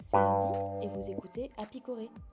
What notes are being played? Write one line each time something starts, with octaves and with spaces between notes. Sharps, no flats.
G2 B4